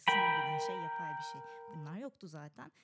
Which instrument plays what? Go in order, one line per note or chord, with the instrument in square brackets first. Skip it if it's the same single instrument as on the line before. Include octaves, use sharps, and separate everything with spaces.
[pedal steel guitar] A#4 G5 B5